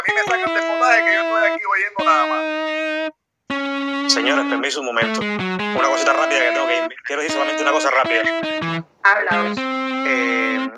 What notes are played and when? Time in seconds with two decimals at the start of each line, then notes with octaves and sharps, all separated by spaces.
0.09 G#4
0.28 F#4
0.47 E4
2.00 D#4
3.51 C#4
5.03 A3
5.21 G#3
5.40 F#3
5.60 G#3
5.78 E4
7.30 D#4
8.06 E4
8.25 E4
8.44 D#4
8.62 E3
9.32 G#3
9.58 C4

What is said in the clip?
A mí me sacan de potaje que yo estoy aquí oyendo nada más. Señores, permiso un momento. Una cosita rápida que tengo que irme. Quiero decir solamente una cosa rápida. Habla, Oz. Eh,